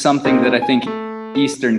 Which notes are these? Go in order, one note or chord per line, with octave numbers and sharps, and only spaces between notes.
C3 A#3 C4 D#4
G#5
A3
A4